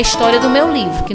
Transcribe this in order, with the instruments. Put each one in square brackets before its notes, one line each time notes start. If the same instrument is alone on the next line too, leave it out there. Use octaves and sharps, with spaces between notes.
[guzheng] A4
E4
C4
A#4
F#4